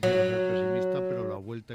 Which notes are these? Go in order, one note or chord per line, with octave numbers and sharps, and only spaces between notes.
F#3